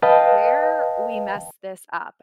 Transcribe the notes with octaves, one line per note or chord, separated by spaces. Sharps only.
B4 D#5 F5 G5 A5